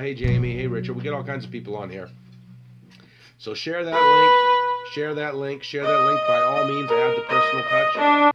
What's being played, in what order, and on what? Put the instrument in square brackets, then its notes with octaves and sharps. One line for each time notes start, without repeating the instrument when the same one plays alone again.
[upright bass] B2 F#3
[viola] B4
[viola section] D#5
D#5
D#5
A#4
D#5
D#5
D4